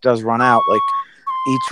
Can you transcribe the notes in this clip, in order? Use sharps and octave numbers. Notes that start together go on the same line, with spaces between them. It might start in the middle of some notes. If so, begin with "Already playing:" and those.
E6
C#6
C#6
C6